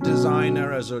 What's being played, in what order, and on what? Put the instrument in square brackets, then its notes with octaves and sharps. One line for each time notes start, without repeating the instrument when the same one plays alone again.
[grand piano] B2 F#3 C#4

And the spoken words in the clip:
designer, as a